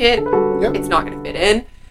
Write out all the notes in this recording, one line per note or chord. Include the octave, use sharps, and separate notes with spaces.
D3 A4
B4
G3 F#4 A4
C#4
D3